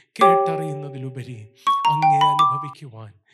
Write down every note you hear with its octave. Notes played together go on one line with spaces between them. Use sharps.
G4 C#5 G5 D6
C#6
A#5
G5
B5
D6